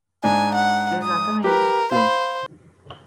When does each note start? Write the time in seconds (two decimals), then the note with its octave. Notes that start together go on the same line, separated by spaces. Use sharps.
0.24 G#2 D4 G#5
0.55 F#5
1.03 D#6
1.44 G4 A#4 B4
1.92 C5 F5 B5